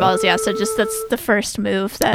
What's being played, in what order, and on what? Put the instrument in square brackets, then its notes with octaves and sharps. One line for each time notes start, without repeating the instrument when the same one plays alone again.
[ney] A4